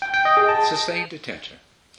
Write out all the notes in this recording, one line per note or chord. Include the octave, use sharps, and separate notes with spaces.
G5
G5
D#5
G#4
A5